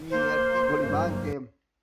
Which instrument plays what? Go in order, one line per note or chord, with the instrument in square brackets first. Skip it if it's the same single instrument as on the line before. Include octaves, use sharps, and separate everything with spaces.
[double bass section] A#3 [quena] C5
[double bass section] F#1 G2 A#3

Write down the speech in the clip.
miei articoli ma anche